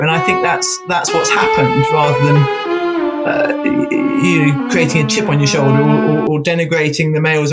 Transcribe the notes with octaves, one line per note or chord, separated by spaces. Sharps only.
F#4
G#4
A4
B4
G#4
F4
D4
C#4
B3
A3
G#3
A3
A3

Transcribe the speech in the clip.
And I think that's that's what's happened, rather than uh, you know creating a chip on your shoulder or, or, or, denigrating the males